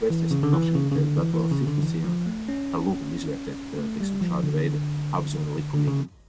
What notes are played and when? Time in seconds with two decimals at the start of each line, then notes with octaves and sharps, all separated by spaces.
0.10 E3
0.31 C#3
0.43 D3
0.53 E3
0.75 C#3
0.91 C#3
0.96 D3
1.18 E3
1.34 E3
1.51 C#3
1.67 D3
1.83 E3
2.04 F3
2.26 A3
2.49 C#4
3.79 A3
4.01 G3
4.21 F3
4.44 D3
5.74 D3
5.88 C#3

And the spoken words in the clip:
vērsties atkal šī datu valsts inspekcijā ar lūgumu izvērtēt teiksim, šādu veidu apziņu likumīgumu.